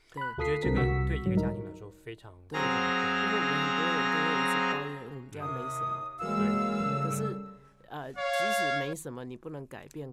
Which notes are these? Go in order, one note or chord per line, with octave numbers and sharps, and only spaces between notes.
B5 F#6
D2 F4 A4 D#6 B6 C7
C2 D3 G3 C4 A#4 B6
C2 F#4 C#6 E6 B6
B1 G#2 D3 F#3 G3
D#4 A#4
F#3 C4 G#4 F5 A#5 A#6
D#2 C3 D#6
F#2 E3 G#3 A#3 F5 E6
C#3 G3 A3
C#5 F5